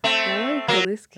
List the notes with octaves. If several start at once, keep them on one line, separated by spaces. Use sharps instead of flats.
A3 C4
F#3 A#3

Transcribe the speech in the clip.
Ja, det er ikonisk.